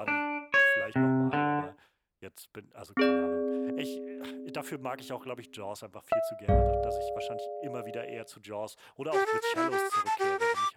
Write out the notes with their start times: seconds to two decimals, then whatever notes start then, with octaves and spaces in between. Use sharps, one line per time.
0.08 D4
0.54 C#5
0.96 C3
1.33 D3
2.97 C4 G#4 D5
6.12 E5
6.48 B1 G2 G#4 D5 F5
9.13 G4
9.26 A4
9.42 A#4
9.55 E4
9.71 G4
9.91 D#6
10.06 A5
10.19 G4
10.39 A#4
10.56 D6